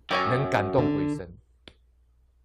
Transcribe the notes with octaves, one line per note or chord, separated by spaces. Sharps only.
F#2 G4 C#5 G#5
D3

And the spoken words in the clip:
能感动鬼神。